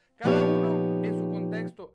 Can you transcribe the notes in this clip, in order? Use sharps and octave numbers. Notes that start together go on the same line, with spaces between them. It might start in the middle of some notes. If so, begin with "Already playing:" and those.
A#2 F3 B3 D#4 G4 C#5